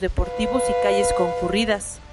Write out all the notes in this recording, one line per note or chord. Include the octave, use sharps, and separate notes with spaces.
B4 F5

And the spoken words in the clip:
deportivos y calles concurridas.